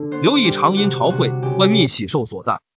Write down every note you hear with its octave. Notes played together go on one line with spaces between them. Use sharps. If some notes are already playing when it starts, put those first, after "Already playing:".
Already playing: D3
B3 C5
G3 G4
C3 F#4
C3 F#4
C#3 G4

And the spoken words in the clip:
刘义常因朝会，问密喜寿所在，